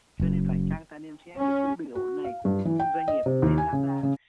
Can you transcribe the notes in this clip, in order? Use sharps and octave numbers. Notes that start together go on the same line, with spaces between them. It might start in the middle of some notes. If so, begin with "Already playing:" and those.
F#1 F#2
C#4
F#4
F5
G2
E3
G5
D#5
C3
D#2
G#5
C#3
C#3